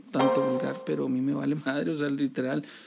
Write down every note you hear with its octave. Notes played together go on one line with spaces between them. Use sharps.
A#3 C4 C5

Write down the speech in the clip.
tanto vulgar, pero a mí me vale madre, o sea, literal,